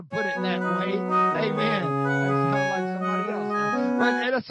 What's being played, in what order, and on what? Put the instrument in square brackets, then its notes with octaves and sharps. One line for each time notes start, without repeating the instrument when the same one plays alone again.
[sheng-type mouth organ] C#5 G#5
[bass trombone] F#3 [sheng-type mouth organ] B3
[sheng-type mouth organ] D#4 B4
[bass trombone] F#3 [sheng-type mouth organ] B3
[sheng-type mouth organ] D#4 F#4 D#5
[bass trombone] D#3 [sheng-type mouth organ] B3
[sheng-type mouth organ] G#4 C#5
[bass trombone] C#3 [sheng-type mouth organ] G#4
[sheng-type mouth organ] B4 F#5
G#4
C#5 G#5
[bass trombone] F#3 [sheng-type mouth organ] F#4
[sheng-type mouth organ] D#5 F#5
[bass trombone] G#3 [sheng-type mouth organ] F#4
[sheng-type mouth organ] D#5 G#5
[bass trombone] B3 [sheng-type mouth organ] C#4
[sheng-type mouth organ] F#4 B4 G#5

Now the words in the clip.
to put it that way. Amen. I sound like somebody else now, but that's